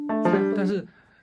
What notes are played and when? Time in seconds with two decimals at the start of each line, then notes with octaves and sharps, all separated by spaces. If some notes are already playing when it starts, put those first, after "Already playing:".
Already playing: D4
0.09 A3
0.25 F3
0.33 G3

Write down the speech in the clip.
才会，但是